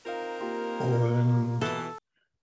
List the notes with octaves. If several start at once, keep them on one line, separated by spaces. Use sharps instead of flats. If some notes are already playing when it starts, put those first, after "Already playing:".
C4 D#4 F4 A#4 F5
A#3 F4 G4 C6
B2 E3 A4